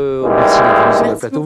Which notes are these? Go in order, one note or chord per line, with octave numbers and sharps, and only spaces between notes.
A1 D#2 G3 G#3